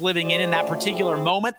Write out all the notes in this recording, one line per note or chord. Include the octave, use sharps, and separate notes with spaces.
G#3 F#4 C5 D5
A2 C#3 A3 F4 F#4
C4 E4 G#4